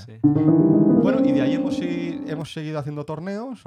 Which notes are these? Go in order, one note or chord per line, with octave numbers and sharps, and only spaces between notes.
D3
D#3
E3
G3
G#3
B3
A#3
C4
C#4
D4